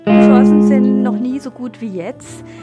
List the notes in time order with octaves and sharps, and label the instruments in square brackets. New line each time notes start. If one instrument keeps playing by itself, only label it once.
[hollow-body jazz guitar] G#3 F4